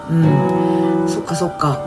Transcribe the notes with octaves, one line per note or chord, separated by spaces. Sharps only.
E3 F#3 B3